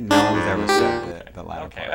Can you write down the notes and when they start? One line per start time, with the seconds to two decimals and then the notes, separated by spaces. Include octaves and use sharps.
0.11 G#2 D4
0.33 F2
0.55 G#2
0.69 G4
0.77 A#2